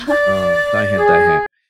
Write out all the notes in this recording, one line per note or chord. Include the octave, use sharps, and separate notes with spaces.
D5
G#4